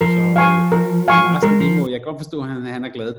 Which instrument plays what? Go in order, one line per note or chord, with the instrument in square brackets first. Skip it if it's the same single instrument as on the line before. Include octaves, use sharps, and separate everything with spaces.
[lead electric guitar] F3 [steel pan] A#4
[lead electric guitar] F3 [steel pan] F5 G#5 C#6
[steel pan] A#4
F5 G#5 C#6
[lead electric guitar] G#3 [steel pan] A#4
[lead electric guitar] F3